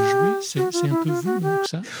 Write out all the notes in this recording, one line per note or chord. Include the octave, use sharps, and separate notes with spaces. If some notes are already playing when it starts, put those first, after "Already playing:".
Already playing: G4
F#4
F4
E4
F4
F#4
G4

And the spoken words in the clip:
jouer. C'est un peu vous, donc ça?